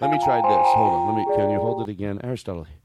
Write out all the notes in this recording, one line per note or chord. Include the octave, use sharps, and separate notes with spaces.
F4 F5 G#5
G5 A#5
C5 G#5 C6
G#5
G5 A#5
F4
G#4 D5
G4